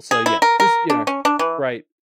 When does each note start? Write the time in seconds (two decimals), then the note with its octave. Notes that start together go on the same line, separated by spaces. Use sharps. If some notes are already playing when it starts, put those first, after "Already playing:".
0.11 G#4
0.26 E4
0.42 A#4
0.60 A#4
0.90 D4
1.07 C#4
1.25 D4
1.39 E3